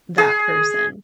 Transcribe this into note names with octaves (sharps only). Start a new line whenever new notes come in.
G#4